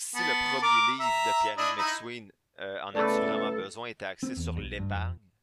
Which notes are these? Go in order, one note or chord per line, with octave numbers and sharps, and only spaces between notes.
B3 A5
A#4 D6
E5 A#5
D4 E4 D#5
D#4 E4 D#5
C#3 A3 B3 E4 A4 B4 D5
C4
E2
B1
G2
F2